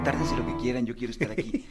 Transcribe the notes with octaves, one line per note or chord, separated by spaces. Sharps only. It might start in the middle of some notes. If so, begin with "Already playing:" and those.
Already playing: E2 D3
E4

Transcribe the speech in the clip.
tárdense lo que quieran, yo quiero estar aquí.